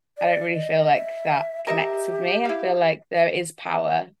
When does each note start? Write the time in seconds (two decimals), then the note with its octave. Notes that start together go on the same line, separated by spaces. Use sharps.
0.18 D5
0.53 D#5
0.96 E5
1.67 G4 A#4 D#5 E5
2.45 E4 F5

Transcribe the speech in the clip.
I don't really feel like that connects with me. I feel like there is power